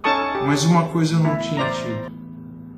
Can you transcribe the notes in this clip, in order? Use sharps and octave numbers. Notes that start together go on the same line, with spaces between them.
C#4 D#4 A4 A5 C#6 D#6
G4
E4
C5 D5 A#5